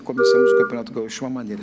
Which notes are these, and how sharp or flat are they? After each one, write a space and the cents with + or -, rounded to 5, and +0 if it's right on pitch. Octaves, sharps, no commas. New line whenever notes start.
G4 +5 A#4 +30